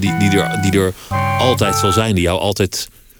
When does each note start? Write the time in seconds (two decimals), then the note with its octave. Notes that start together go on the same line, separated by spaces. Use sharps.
0.06 E3 F#5
1.11 G2 C#3 C#5 G5 C6
1.63 A4 G5 E6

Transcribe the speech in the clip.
die, die, er, die er altijd zal zijn, die jou altijd